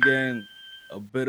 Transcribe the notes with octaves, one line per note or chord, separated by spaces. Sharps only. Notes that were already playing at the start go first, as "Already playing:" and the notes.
G6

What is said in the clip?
getting a bit